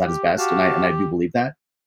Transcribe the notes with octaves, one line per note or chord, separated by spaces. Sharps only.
G4
F#4 G4 F5 A5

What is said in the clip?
at his best, and I and I do believe that.